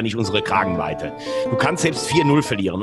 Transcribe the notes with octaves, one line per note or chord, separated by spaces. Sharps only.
A4
A3
D3
D4
C5
C4
A#4
D2
A4
A#5
D#5